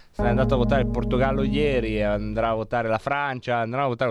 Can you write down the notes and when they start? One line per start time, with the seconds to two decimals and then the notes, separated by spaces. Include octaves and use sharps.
0.19 G1 A#2 G#3 A#3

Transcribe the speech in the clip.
È andato a votare il Portogallo ieri, andrà a votare la Francia, andrà a votare